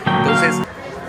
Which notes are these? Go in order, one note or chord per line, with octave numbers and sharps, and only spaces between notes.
D3 F#3 A#3 G5
F5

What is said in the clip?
Entonces,